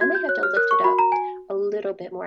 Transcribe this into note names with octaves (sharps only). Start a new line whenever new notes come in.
F#4 G#6
G6
C#5 F#6
F6
A#4 F#6
C#6
F#4 B5
A#5
G#5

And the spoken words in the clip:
I might have to lift it up a little bit more.